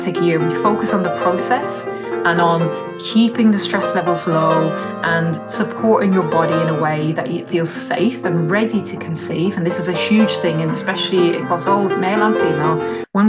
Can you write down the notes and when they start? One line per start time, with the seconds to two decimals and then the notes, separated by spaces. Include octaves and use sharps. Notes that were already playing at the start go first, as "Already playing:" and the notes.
Already playing: F3 C4 F4
0.16 F3 G4
0.39 C3 F4 A4
0.55 A#4
0.64 F2 F4 A4
0.88 A3 C5 D#5
1.04 D5 F5
1.13 A#2
1.21 C5 D#5
1.30 F4
1.37 C2 G4
1.62 A#2 G4
1.86 D2 G4
2.03 A#4
2.11 D2 F4 A4
2.26 A4
2.36 G3 G4 A#4
2.59 D3 A4 C5
2.85 F3
3.09 A#3
3.33 A#2
3.57 F3
3.73 D5
3.82 D#2 C5 D#5
4.06 D#2 D5 F5
4.31 G3 D#5
4.41 D5
4.50 C5 D#5
4.56 G3
4.81 A2
5.05 A2
5.30 A2
5.53 A#3
5.78 A#2
6.02 A#2
6.12 A4
6.21 A#4
6.28 A#2 C5
6.42 D5
6.51 A#2 C5 D#5
6.76 C3
7.00 C3
7.25 C3
7.49 F3
7.75 C4
7.99 A#2
8.23 C4 F4 A4
8.48 A#2
8.73 G2
8.96 G2
9.21 F3
9.45 G2
9.70 G2 A4 C5
9.94 G2 A#4 D5
10.19 D#3 A4 C5
10.44 A#3
10.69 C2
10.93 F3
11.17 C2 G4
11.41 C3
11.66 D3 F4
11.90 A3 G4
12.15 A3 F4 A4
12.35 C5
12.39 F2 G4 A#4
12.63 C3 F4 A4
12.80 F4 A4
12.88 A#3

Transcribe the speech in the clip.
take a year. We focus on the process and on keeping the stress levels low and supporting your body in a way that it feels safe and ready to conceive. And this is a huge thing, and especially across all male and female, when